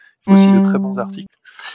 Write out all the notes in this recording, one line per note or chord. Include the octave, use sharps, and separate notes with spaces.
G3